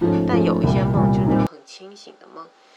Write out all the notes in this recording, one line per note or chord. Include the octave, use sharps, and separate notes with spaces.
G#2 F3 A3 C#4
G#2 F3 A3 C#4
C2 A#2 G3
C2 A#2 G3
A#2 G3 C4 D#4